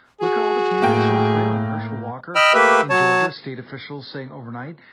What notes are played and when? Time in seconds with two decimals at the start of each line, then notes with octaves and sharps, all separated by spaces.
0.21 F#4 G#4
0.82 A2 A#3 G5
2.35 D#5 G5 B5 E6 F6
2.54 A3 A#3 G4 B4 E5
2.90 F#3 C#5 A5